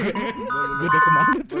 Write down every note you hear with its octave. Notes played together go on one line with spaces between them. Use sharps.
B5
D#6 F#6
C6 C#6 F#6 A6 C#7